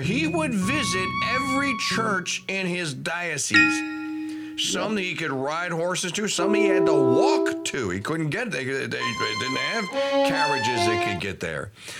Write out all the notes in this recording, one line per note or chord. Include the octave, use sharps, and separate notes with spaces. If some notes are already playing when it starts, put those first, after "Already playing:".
F1 E3 F#3 D#7
F1 B1 G#2 C#6
C3 F#3
D#4 A#6 D#7
E4 G4
C6
C#4
A5
F4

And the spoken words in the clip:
He would visit every church in his diocese. Some that he could ride horses to, some he had to walk to. He couldn't get they, they, didn't have carriages they could get there.